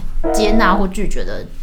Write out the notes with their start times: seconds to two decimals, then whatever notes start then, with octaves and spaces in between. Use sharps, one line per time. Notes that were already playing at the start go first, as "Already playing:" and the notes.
0.24 E4 A#4 D#5 F5 F#5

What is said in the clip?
接纳或拒绝的